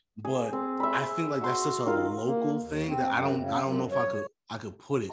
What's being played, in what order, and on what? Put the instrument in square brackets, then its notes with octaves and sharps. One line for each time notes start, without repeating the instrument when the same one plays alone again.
[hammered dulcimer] G#4
C4
E5 B5
F#4 C6
D#3 F4
[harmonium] A#3
D#2
C4
F#2
C#3
F#2
C#5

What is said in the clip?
But I think like that's such a local thing that I don't I don't know if I could I could put it.